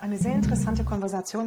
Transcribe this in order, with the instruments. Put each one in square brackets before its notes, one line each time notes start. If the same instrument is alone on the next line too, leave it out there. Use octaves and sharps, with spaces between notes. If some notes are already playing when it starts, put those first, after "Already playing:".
[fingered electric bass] F3
G3
G#3
C#2 C3 A#3